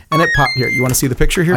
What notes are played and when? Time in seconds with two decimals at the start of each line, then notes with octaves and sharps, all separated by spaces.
0.12 C#6
0.23 A#6
0.34 G#6
0.46 C7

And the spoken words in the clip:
And it pop here. You want to see the picture here?